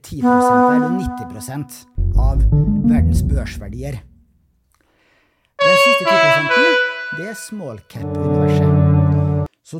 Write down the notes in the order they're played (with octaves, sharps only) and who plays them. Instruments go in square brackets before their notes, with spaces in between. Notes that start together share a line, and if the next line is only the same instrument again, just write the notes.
[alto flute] B3
[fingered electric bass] F1
G#1
G#1
D3
G#3
A#3
E2
B1
[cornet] C#5
E4
B4
[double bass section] F#2 D3